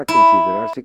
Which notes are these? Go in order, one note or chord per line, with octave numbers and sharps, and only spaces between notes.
E4